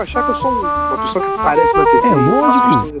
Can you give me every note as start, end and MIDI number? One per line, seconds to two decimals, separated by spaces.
0.15 0.36 62
0.41 0.59 71
0.63 0.93 62
0.97 1.10 57
1.19 1.33 67
1.37 1.49 57
1.54 1.69 70
1.74 1.81 67
1.85 1.98 70
2.01 2.13 71
2.16 2.38 68
2.41 2.79 59